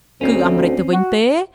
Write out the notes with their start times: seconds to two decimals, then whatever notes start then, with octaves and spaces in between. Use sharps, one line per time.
0.21 D2 C4 C#4
0.93 F#4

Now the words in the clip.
គឺអាមេរិកទៅវិញទេ